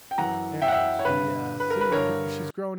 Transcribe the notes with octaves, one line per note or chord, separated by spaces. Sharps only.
G5
F#2 E3 F#5 A#5
E5 G5
F#5
E5 G5
C#5
G2 D3 B4
B4
A#4
B4
G2 D3 A#4 C#5